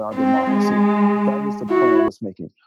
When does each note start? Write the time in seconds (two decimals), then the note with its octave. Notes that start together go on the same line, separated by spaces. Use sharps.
0.14 C4
0.52 G#3
1.69 E4 F#4